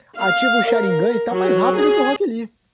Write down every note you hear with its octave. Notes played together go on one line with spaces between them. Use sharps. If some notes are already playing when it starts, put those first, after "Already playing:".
F5
A#4
F#3
G#4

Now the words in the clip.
ativa o Sharingan e tá mais rápido que o Rock Lee.